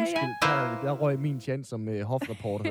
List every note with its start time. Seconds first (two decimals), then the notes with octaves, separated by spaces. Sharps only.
0.16 G#5
0.42 A#3 E4 B4 C5 F5 A#5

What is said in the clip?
Undskyld. Der, der røg min chance som øh, hofreporter.